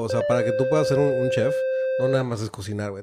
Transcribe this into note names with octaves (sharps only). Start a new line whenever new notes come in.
C5
D5
C5